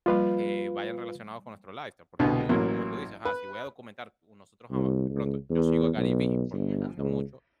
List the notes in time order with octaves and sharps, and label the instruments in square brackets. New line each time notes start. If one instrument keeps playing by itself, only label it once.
[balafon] F3 G3 A#3 [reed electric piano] F4 B4 F5
[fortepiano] C2 B2 D3 B3
A1 F#3 A#3 E4
B4
[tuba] C2
C#2
E2
B1
G1
C#2